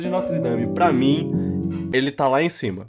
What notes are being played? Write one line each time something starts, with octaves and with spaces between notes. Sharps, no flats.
B3 D5
D5
C#5
E3
G4
G2
G4
E3 F#4
C#3
F#2
E3